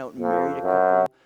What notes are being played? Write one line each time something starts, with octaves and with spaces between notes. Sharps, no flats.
F2
F#2